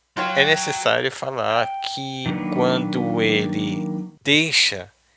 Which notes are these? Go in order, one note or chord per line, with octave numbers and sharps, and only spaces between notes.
F#3 F4 F#4 C#5 G5
G5
D#3 F#3 A#3 D4 B4